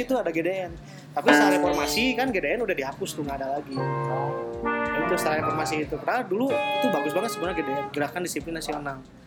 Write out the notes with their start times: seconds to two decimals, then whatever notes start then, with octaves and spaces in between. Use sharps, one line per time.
1.28 D3
3.77 A#2 C#3 G4 C5 A#5
4.63 A#3 D4 A#4
5.01 F#3 G3 E4 F4
5.38 B1 G5 D#6
6.51 D4 G#4 D5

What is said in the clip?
gitu ada GDN tapi setelah reformasi kan GDN udah dihapus tuh nggak ada lagi Oh. Nah itu setelah reformasi itu. Padahal dulu itu bagus banget sebenarnya GDN, Gerakan Disiplin Nasional.